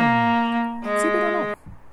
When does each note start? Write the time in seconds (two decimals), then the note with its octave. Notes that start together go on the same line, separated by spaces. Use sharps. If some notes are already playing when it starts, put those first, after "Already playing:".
Already playing: A#3
0.85 G#3